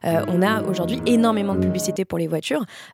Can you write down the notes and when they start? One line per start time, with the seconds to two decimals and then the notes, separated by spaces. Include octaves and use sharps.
0.11 G#2 E4
0.28 F#3
0.46 G#2 G#3
0.64 D#3
0.81 E2 A#3
0.99 G#2
1.16 C#4
1.35 C#4
1.52 F#2 G#3
1.70 D#3